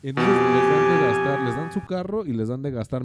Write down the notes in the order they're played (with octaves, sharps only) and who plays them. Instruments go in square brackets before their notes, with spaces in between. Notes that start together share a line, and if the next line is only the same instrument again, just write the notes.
[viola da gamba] F2 G4 [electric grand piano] B2 [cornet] G#5